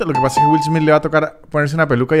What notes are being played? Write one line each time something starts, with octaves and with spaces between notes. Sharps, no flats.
A5
G#5
A5